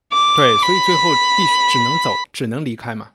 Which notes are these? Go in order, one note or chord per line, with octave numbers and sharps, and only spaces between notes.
D6
B5